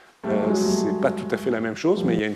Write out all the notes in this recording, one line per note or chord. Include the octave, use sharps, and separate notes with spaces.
G3 A3
F#3 G#3
G3 A3
F3 G3